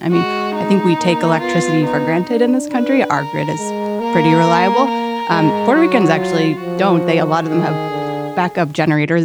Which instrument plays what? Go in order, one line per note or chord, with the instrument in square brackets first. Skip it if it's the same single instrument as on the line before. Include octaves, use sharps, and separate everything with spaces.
[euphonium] G#3 [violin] F#4
[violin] D#4
[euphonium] A#3
[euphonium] B3 [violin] F4
[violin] D#4
[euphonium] D4
[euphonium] D4 [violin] B4
[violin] A#4
[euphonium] G#3
[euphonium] A#3 [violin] A#4
[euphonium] A#3
[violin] A#4
[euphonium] G#3
[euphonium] F#3 [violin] F#4
[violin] F4
[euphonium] F3 [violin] F#4
[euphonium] D#3 [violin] G#4
[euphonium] D3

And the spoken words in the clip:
I mean, I think we take electricity for granted in this country. Our grid is pretty reliable. Um, Puerto Ricans actually don't. They a lot of them have backup generators.